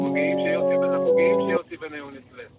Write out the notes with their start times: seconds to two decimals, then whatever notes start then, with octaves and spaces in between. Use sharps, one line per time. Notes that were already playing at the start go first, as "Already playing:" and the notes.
Already playing: C#3 F#3 C#4
0.15 D5
0.61 C#5
1.07 A2 E3 G3 C#4 B4